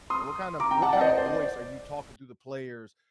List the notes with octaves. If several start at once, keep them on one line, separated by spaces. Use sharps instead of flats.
C6 D#6
A#5 D6
G5 A#5
F#5 A5
D5 F#5
C5 D#5
D5
C5
D5